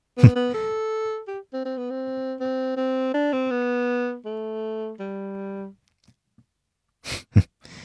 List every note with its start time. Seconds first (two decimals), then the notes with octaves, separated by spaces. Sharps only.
0.17 B3
0.36 B3
0.54 A4
1.28 G4
1.53 C4
1.65 C4
1.77 B3
1.90 C4
2.40 C4
2.77 C4
3.14 D4
3.33 C4
3.51 B3
4.25 A3
5.00 G3